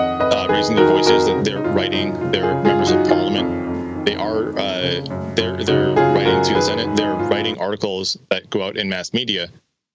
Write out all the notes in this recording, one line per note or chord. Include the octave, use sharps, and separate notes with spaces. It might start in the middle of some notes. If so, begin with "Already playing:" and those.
Already playing: F2 D#3 D#5 F#5
F2 B4 D#5
D#3 G#4 B4
D#3 F#4 A#4
F2 F#4 A#4
C#3
D#4
F#2 F4
F#2 D#4
C#3 F4
F4 G#4
C#3
F4 G#4
F#2
D#4 F#4
D#3 F4
F2
F2
D#3
D#3
F2
C#3
F#2
F#2
C#3 D#4 F#4
C#3 F4 G#4
F#2 F#4 A#4
D#3 G#4 B4
G#2
D#4
G#2
F4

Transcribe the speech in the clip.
uh, raising their voices, that they're writing, they're members of parliament they are uh, they're they're writing to the Senate. They're writing articles that go out in mass media.